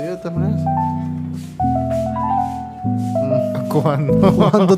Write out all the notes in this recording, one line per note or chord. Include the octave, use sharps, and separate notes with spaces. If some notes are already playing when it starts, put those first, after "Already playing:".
Already playing: E5
F#2 D#3 F#3 B3
G5
A5
E2 B2 A3 C4 F#5
E5
E5
F#5
B5
A5
G5
F#5
A2 G3 B3
E5
D#5
B1 A2 E3 A3 C4 B4